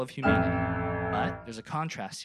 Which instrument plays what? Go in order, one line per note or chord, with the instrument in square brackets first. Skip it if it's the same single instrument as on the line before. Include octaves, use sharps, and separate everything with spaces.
[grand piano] A1 F2 E5 G5 F6 E7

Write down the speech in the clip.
of humanity. But there's a contrast